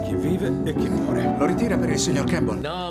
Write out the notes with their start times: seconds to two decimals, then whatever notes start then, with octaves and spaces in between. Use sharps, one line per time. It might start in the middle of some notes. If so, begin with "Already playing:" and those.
Already playing: G1 E5
0.10 F#2 D3 F#3
0.26 D2
0.43 C#3 F#3
0.59 E1
0.75 D2 D3 F#3
0.91 C#2 E4
1.00 D4
1.08 B2 F#3 E4
1.16 D5
1.24 D2 F#5
1.41 D3 F#3 F#5
1.57 E2 E5
1.73 B2 F#3 C#5
1.89 C#2 G4
2.05 B2 F#3
2.22 E2
2.38 D3 F#3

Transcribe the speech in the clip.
chi vive e chi muore. Lo ritira per il signor Campbell? No,